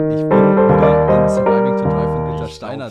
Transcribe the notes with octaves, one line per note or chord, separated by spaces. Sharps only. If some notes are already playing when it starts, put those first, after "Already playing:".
Already playing: D#3
G3 A4 C5
A4 C5
D#2
A#4 D5
G3 C5 D#5
C5
G3 A#4 D5
D#2